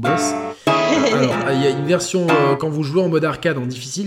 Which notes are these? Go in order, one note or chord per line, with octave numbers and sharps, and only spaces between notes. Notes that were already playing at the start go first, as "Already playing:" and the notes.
G2 F#3 A3 F5
D#3 A3 E4 G#4 C#5 E5
F2 A#2 F3
D#3 C#4 D4 E4 F4 A5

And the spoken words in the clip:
boss. alors, il y a une version, euh, quand vous jouez en mode arcade en difficile,